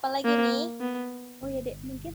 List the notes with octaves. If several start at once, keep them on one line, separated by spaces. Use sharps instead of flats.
A#3
B3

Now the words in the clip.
apa lagi nih? Oh ya, Dek. Mungkin